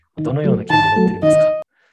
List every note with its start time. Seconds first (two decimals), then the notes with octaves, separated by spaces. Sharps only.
0.18 D#3
0.44 F#3 A3
0.70 D#3 A5
0.96 F#3 A3
1.23 D#3 D#5